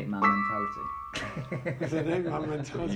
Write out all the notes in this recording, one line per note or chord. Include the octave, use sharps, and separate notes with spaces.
C#6 D6 E6 B6